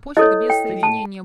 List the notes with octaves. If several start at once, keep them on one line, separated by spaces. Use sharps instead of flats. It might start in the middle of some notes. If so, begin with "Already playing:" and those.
E4 A4 C#5 D#5
G5
A5